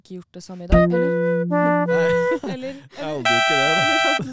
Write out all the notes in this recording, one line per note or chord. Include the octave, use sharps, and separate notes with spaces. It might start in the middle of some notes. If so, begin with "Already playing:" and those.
F3 D#5
B4
D4
B4
E5 G5